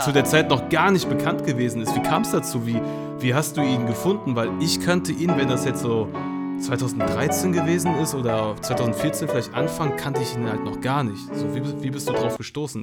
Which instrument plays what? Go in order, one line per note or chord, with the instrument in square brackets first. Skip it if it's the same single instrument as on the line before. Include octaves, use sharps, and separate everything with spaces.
[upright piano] F#2 E3 B3 E4 [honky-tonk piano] D5 F#5
[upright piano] D3 G#3 D4 F#4
[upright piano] C#3 E3 A3 C#4 F#4 [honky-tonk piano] G#5
[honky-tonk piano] F#5
E5 G#5
[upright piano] D3 A3 E4
[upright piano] A2 F#3 A3 [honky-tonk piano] D5 F#5
[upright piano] F#2 C#3 F#3 C#4
[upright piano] F#2 D3 F#3 A3 [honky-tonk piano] E5 G#5
[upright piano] C#3 F#3 C#4 F#4
[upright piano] F#2 C#3 E3 G#3 [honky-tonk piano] C#5 E5
[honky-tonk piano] D5 F#5
E5 G#5
[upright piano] E2 B2 A3 [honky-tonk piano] F#5 A5
[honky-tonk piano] E5 G#5
E5
[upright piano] G#2 F#3 A3 D4 [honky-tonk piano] D5 F#5
[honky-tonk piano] C#5 E5
B4 D5
[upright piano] E3 B3 E4 [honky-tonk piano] B4 D5
[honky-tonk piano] G#4
F#4 A4
[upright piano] B2 F#3 C#4
D3 G#3 D4
[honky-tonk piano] B4
[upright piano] B2 A3 E4 [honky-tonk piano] A4 C#5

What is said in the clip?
zu der Zeit noch gar nicht bekannt gewesen ist. Wie kam es dazu? Wie, wie hast du ihn gefunden? Weil ich kannte ihn, wenn das jetzt so 2013 gewesen ist oder 2014 vielleicht Anfang, kannte ich ihn halt noch gar nicht. So, wie, wie bist du drauf gestoßen?